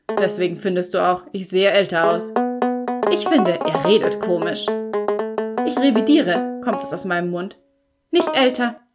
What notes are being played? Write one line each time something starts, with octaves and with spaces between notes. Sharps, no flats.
A3
G#3
G#3
A3
B3
B3
B3
A3
G#3
F#4
F#4
E4
C#4
D#4
C#4
D#4
G#3
A3
G#3
A3
G#3
G#3
A3
A3
B3
B3
A3
B3
C#4
E4
D#4